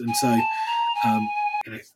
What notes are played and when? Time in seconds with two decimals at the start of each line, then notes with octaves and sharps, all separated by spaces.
0.08 G#5
0.37 A5
0.66 A#5
0.95 G#5